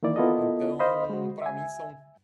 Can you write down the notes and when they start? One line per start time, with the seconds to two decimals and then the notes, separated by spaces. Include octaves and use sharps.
0.03 D#3 E3 A#3 E4 D5
0.16 B3 E4 F4 A4 A#4 D#5
0.79 C5 D#5 F5 B5
1.10 G#3 F#4
1.42 E5 G#5